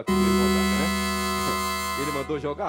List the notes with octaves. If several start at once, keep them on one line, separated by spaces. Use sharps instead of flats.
D#2 G3 B3 F#4 E5 C6